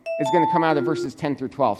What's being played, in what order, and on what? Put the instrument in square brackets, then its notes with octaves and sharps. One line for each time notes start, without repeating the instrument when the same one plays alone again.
[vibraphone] E5
A5
F4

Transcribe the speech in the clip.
is going to come out of verses 10 through 12.